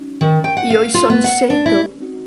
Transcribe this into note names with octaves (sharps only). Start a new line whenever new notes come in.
D#3
G5
F#5
F5
F4
B3
F#5
D4
E4